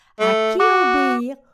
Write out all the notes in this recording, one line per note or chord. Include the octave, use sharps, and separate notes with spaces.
A3
F#4 D6